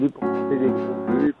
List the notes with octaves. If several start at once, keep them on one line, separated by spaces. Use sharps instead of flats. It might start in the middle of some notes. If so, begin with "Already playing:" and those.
A2 F#3 C#4 F#4
A2 F#3 C#4
A2 F3 B3